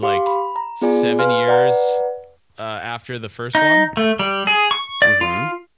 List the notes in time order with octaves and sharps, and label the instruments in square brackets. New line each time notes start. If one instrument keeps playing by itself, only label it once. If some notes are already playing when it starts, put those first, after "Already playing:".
[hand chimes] G4 F5 C6 D6
B5
A#5
B3 F4 G#4 D5 G#5
B4 F5 G#5 C6 F6
B4 D5 F#5 A#5
[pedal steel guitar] D#4
A3
G3
G#4
C#6
D5
F4